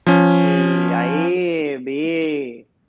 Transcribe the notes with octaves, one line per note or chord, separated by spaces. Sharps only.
F3 C#4